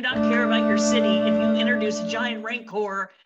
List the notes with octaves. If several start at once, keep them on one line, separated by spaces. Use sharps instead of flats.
A3 D4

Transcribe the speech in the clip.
not care about your city if you introduce a giant rancor